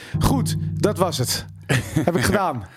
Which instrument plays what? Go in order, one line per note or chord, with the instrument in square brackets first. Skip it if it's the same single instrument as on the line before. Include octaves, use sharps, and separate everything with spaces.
[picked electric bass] G1 C#2 D#3 F3